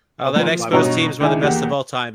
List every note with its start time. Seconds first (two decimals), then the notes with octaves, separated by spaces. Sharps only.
0.36 F3
0.72 G2 B2 F#4 C#5 D#5 A#5
1.20 C#2 D#3 D4 E4 G#5
1.42 E2 A#3 G4 F#5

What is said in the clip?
Oh, that Expos team is one of the best of all time.